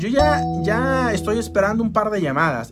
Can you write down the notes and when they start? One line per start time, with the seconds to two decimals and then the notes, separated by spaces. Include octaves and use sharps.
0.19 E2 E3 F#5